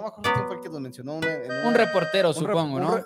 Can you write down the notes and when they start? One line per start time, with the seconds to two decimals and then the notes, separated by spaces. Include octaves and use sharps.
0.24 F#3 B3 D5
1.22 B4
1.49 D#5 G6